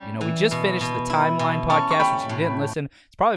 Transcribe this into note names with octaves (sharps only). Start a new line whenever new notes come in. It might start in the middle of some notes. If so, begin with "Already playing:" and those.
Already playing: G3 C#4
E3
B2
B2
E4
B2
C#4 A5 C#6
C#6
C#4 G5 B5
A2